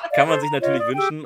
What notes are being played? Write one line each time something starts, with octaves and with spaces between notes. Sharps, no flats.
D5 D#5 F5
A4 C5 C6
A#5
F4 C#5 D#5
D5 D#6
G4 G#4 G5 E6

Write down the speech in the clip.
kann man sich natürlich wünschen.